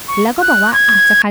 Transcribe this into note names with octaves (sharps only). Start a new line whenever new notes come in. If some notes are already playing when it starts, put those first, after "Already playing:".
C#6
F#6
G#6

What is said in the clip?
แล้วก็บอกว่าอาจจะ